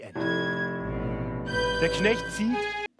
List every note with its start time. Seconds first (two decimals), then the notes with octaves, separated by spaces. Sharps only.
0.16 F1 A2 G#6
0.81 A1 B2
1.47 A1 B4 G6
2.51 G#4 G#5